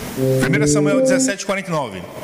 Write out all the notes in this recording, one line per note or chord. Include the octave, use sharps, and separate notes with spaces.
C3
D3
C4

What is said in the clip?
1 Samuel 17, 49.